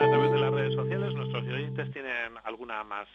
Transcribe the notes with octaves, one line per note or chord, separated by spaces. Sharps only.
C2 A4